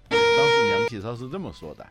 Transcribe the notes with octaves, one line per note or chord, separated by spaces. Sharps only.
A#4